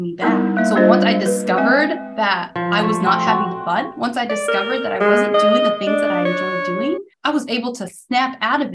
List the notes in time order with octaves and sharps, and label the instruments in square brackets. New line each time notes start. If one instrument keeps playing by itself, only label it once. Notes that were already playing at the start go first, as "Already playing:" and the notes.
[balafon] G3 B3 D#4 E4 A#4
A#3 E5
G3 A#3 D4 F4 C5 D#5
B4
G#3 C4 E5 G#5
[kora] F3
A3
C4
F#4
[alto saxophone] D5
A#4
G#3
D#5
D4
C#5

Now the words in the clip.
me back. So once I discovered that I was not having fun, once I discovered that I wasn't doing the things that I enjoyed doing, I was able to snap out of